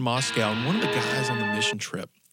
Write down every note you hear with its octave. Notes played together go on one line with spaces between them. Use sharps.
A2 A#3
G#3 A5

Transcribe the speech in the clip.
Moscow, and one of the guys on the mission trip,